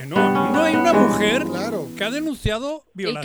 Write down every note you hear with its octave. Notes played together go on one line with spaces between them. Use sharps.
G2 G3 B3
C#4
B3
B3
G2 E3 G#3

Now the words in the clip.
Eh, no, en uno hay una mujer claro. que ha denunciado violación.